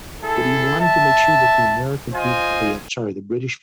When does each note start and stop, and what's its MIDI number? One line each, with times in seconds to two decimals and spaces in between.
0.23 0.76 64
0.23 0.76 68
0.23 0.76 69
0.80 1.83 76
0.80 1.83 81
2.13 2.73 65
2.13 2.73 72
2.13 2.73 75
2.13 2.73 80